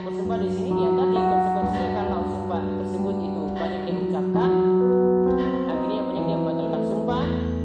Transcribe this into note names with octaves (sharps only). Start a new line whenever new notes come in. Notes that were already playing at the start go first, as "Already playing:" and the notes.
Already playing: F#3
G2
F#3
F#4
G2
G2
G2
G3
F#4
F#3
F#3
B3
C4
D#4
E3
A3
E2